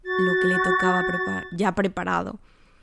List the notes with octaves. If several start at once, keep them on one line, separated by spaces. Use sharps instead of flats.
F#4 A6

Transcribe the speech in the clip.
lo que le tocaba ya preparado.